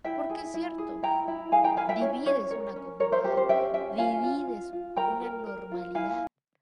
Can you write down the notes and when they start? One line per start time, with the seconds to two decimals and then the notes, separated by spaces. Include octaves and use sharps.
0.04 E4 E5 G5
0.30 G#4
0.54 E4
0.78 G#4
1.03 E4 G5 A#5
1.28 E4
1.52 G#4 F5 G#5
1.64 G5 A#5
1.76 E4 F5 G#5
1.89 E5 G5
2.01 C#4 C#5
2.26 C#4 C#5
2.51 A#4 C#5
2.76 C#4
3.00 A#4 C#5
3.12 C5 E5
3.24 G4 C5
3.37 C5
3.49 C#4 E5 G5
3.74 C#4 E5 G5
3.98 F4 F5 G#5
4.23 F4
4.47 F4
4.73 F4
4.96 A#4 G5 A#5
5.22 A#4
5.46 A#4
5.72 F4
5.95 E4 F5 G#5